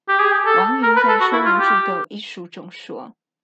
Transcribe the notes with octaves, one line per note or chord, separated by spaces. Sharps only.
G4
G#4
G4
A4
A#4
B4
A4
F#4
E4
F4
G4